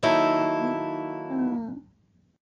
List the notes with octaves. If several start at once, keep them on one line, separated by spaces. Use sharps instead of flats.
D#3 F#3 A#3 D#4 E4 A4